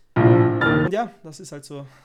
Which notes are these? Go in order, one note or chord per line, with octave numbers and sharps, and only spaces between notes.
A#1 A2 F3
D#2 D#3 F6 A6